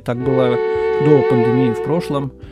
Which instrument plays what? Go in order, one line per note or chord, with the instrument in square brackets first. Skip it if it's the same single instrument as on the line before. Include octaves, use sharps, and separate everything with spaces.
[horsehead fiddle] F#4 A4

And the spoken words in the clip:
так было до пандемии в прошлом,